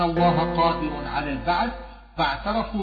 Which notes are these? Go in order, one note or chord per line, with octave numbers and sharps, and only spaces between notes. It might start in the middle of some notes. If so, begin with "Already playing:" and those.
F3 B3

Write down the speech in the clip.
الله قادر على البعث فاعترفوا